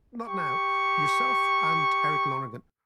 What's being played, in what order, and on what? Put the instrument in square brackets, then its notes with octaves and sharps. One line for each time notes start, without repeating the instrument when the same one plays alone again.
[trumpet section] G4 C#6